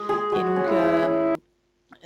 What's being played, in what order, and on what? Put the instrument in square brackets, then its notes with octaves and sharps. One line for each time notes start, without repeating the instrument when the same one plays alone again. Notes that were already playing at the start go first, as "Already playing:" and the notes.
Already playing: [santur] G#3
G#4
[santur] G#3 [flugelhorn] F#4
[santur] C#4
[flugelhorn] E4
[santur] G#4
[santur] C#4 [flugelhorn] E4